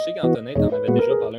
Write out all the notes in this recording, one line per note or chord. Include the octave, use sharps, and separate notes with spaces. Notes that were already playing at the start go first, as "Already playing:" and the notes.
Already playing: D#5
E3 B3 F#4
E2 B2 G#3 D#4 C#5
B4
A#2 G#3 B3 F#4 B4
A#4
G#4